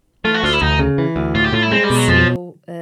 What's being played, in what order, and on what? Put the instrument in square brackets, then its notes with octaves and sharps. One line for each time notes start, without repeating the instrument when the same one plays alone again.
[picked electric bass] A3 [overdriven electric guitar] F4
[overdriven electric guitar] F#4
[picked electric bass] D2 [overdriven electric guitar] F4
[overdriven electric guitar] E4
[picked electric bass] D2 [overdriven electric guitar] D#4
[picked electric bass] C#3
E3
D2
[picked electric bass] A2 [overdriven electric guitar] F4
[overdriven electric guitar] G4
[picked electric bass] A2 [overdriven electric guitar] F4
[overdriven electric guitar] E4
[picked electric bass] G#3 [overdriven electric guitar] C4
[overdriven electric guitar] G3
[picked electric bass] B2
[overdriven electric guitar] F#3
[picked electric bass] F2 [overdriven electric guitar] F3